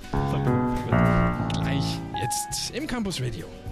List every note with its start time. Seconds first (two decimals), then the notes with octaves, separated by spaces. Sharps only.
0.13 C#2
0.47 B2
0.92 A#1
1.39 A1
2.14 G#5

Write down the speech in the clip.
Fällt mir gut. Gleich jetzt im Campus Radio.